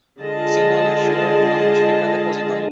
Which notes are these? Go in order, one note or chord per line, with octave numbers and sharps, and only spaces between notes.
D3 G#3 F4 G#4 D#5 A5